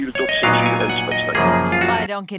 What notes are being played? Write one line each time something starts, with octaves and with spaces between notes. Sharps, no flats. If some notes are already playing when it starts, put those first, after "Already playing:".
C#5
D#5
A#2 F#3 B3 D#4 F5
G#5
G#5
F#5
D#5
F#2 C#3 F3 A#3 G#4
F4
F#4